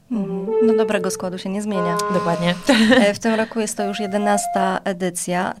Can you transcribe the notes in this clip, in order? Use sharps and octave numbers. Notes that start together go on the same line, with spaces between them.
G3
A4
G#3
F5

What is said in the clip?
Mhm. No dobrego składu się nie zmienia. Dokładnie. E, w tym roku jest to już jedenasta edycja.